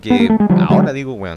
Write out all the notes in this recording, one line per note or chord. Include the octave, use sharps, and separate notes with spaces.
B3
A#3
A3
G#3
D3 F3 G3
D3 F#3 G#3